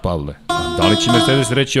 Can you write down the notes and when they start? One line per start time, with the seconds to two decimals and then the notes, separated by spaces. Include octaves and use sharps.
0.50 F4
0.82 E4
1.09 F4
1.14 E4